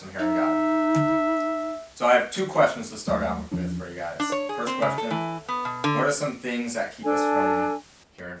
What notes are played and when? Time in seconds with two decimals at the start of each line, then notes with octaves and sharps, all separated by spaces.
0.19 D#4 E5
3.08 D#2 F#3 G#3 A3
3.51 E2 F3 C#4 D4
4.20 D4
4.32 C#5
4.49 G#4
4.67 C4
4.82 C#3
4.98 A4
5.11 E3
5.48 B3
5.65 B2
5.84 D3
7.03 D4 A4 G#5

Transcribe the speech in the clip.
from hearing God? So I have two questions to start out with for you guys. First question What are some things that keep us from hearing